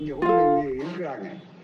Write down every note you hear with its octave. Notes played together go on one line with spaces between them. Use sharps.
F4 A4 F5